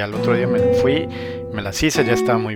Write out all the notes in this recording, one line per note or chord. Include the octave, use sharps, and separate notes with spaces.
A#2 E3 F#3 G3 B3
F#2 C4
A3 F#4 C#7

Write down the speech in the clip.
al otro día me fui, me las hice, ya estaba muy